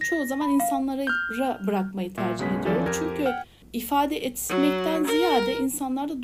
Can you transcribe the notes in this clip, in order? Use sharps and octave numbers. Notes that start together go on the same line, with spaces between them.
A#6
B5
F5
F6 G6
A#2 E5
G1 C2 G#3 B3 C#4 B6
D#2 E3 F3 C#4 A4 D5
F2 G4 A#4 G#6
F#5 G5 F6
F#3
A#4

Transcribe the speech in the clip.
çoğu zaman insanlara bırakmayı tercih ediyorum. Çünkü ifade etmekten ziyade insanlarda